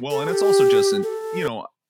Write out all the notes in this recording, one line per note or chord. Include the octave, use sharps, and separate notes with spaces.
A4
G4
A4